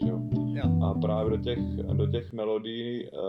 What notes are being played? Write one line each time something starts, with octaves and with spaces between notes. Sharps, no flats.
B2 A3 D4
B2 A3 D4
F#2 E3 B3
F#2 E3 B3
E2 B2 G3 D4
E2 B2 G3 D4
F#2 C#3 G3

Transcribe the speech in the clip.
Že? A právě do těch, do těch melodií